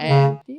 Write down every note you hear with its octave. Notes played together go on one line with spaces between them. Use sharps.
C#3